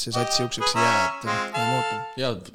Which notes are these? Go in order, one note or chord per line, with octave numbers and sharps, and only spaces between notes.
G4 D#5
G#4 B4
C#4 E5 A#5
G#3 C4 F4
A4 F5 A5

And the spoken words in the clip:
see sats niisuguseks ei jää, et jääme ootama. jaa,